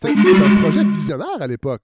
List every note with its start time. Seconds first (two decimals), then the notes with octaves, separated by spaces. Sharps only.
0.07 D4
0.16 G#3
0.25 F#4
0.34 G3
0.43 G#3